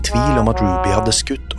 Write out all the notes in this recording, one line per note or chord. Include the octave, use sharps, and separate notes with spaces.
G#3
F#3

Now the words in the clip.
tvil om at Ruby hadde skutt